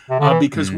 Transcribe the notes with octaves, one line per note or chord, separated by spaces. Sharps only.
C3
D3
E3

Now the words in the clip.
Uh, because mm-hmm.